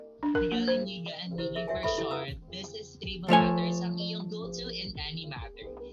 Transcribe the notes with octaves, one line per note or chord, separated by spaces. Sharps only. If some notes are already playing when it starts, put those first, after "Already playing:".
D4
A#4
A#3
C5
E4 G4 A#4 C5
G#4 A#4 E5
F#4 C#5 E5 G5 G#5
A4 B4 E5 B5 C#6
E4 G4 A4 G5
E4 B4 F#5 A#5 D#6 E6
F3 A3 C#5 G#5